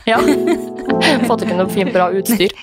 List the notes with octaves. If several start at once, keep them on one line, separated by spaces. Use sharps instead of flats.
B2 A3 E4 G#4
A2 F3 A3 C4
C3 F3 A3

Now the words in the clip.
Ja. Få til noe fint, bra utstyr.